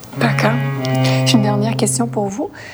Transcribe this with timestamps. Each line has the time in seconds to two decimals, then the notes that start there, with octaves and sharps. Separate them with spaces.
0.14 C#3
0.80 C3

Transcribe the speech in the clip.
D'accord. J'ai une dernière question pour vous.